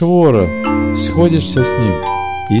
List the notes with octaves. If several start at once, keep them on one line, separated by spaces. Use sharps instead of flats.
A3 C5
F2 D4 E4
F#2
F#4 A#4 D5
G5 A5 B5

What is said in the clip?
вора, сходишься с ним и